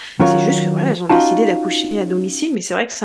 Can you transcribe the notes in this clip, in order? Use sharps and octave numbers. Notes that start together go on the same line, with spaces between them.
D#3 F#3 C#4 F4 A#4 C#5
C#4 D#4 F4 F#4 A5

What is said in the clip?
C'est juste que voilà, elles ont décidé d'accoucher à domicile, mais c'est vrai que c'est